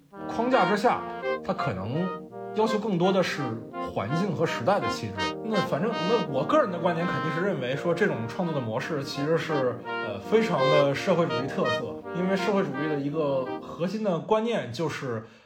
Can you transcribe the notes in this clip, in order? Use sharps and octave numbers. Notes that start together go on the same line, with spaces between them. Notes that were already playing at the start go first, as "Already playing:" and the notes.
D#2 D#3 G3
D#2 D#3 A#3 F4 A#4
F2 F3 A#3
D#2 D#3 A#3 G4 C5
F2 C3 G3 A#3 C5 F5
D#2 D#3 A#3 A#4 D#5
A#2 G3 A#3
F2 C3 G3 G4 C5
C2 C3 G3 A#3 F4 A#4
F2 C3 D#3 D#4 G4
F2 F3 A#3 C4 F4
G2 F3 A#3 C4 F4
G2 G3 A#3 D#4
D#2 D#3 A#3 C4 F4
D#2 D#3 G3 A#3 D#4
F2 F3 A#3 C4
G2 D#3 A#3 D#4
D#2 D#3 G3 A#3
A#2 A#3
G2 D#3 G3 A#3 C4
C2 A#2 F3
A#2 F3 A#3
D#2 D#3 G3 A#3
C2 C3 G3 D#4
G2 D#3 A#3
F2 C3 D#3 C4 F4
G2 F3 A#3 D#4 G4
A#2 G3 A#3 F4 A#4
G2 F3 A#3
A#2 A#3 G4 C5
A#2 A#3
D#2 D#3 G3 A#3 A#4 D#5
D#2 D#3 A#3 A#4 D#5
G2 G3 A#3
F2 C3 F3 A#3 F4 A#4
G2 G3 A#3 D#4 G4
F2 F3 A#3
C2 C3 F3 A#3 D#4 G4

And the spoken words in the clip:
框架之下，它可能要求更多的是环境和时代的气质。那反正，那我个人的观点肯定是认为说，这种创作的模式其实是呃非常的社会主义特色，因为社会主义的一个核心的观念就是。